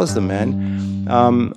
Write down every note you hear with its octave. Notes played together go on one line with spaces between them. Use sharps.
G2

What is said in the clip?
as the men, um,